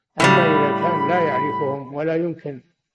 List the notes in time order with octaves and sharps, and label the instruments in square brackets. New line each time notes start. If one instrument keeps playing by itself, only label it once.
[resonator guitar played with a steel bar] A2 C#3 G3 [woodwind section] B5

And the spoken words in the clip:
أما إذا كان لا يعرفهم ولا يمكن